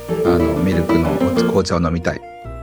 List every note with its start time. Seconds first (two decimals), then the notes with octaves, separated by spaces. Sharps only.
0.08 E3 G3 A4
0.24 E2 F4
0.40 E3 G3 E4
0.56 E2 D4
0.72 E3 G3
0.89 E2 E4
1.05 E3 G3 D4
1.20 G2 C4
1.35 F3 A#3